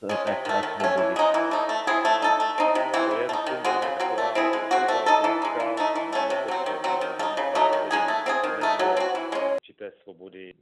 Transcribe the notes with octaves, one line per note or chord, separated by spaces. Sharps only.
G#3 C#4
C3
D#3 A3
D#3
A3 C#4
E3
G#3 D#4
E3
A3 D#4
A3
C4 E4 G#4
A3
D#4 A4
A3
C4 D#4
C3
E3 C4
E3
A3
D#4
D#3
G#3 C4 F#4
C#3
F#3 C4
A3
C4 E4 G#4
G#3
C4 F#4
A3
D#4 A4
E3
G#3 D#4
E3
A3 D#4
E3
A3 C#4
C3
F#3 C4
D#3
F#3 C4
D#3
A3
D#4
C#3
F#3 A3 D#4
D#3
G#3 D#4 G#4
A3
C4 E4 G#4
D#3
A3 D#4
F#3
C4 F#4
E3
G#3 C#4